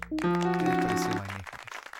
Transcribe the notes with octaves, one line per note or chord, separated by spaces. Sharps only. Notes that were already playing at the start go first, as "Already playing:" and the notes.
D#4
F3 F4
F#4
D#4
C#4 F#4
F#4